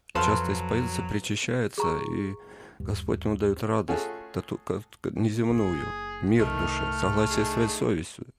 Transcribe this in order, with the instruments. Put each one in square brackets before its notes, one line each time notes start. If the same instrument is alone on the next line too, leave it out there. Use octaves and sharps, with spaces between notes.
[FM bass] F2 [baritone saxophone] F#3 [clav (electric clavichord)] A4 B4 C5 [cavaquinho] F5 A5 C6
[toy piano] G#4 A#5 C#6
[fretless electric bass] D#1 G2
[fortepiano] A3 C#4 F4 F#4 G#4 A4
[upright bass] F#1 [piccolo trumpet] G#4
[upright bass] C2 [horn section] C3 D#3 [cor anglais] A3 [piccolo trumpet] F6
[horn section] D4 D#4 G#4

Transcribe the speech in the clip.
часто исповедуется, причащается, и Господь ему дает радость, неземную, мир душе, согласие своей совестью.